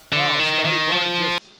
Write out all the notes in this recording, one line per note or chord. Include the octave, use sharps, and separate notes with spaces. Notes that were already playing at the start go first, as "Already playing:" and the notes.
D3
D#3
D#3
F3